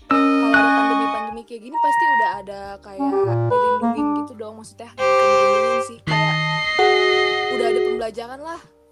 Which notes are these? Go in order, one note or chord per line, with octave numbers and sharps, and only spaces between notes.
C#4 A#4 D#5 E6
G#5 C#6 F#6
A#5
C#4
G4
A#2
B4
A#3
D4
G4 C5
D#3 D#5 A5 C7
F#4 G#4 F#5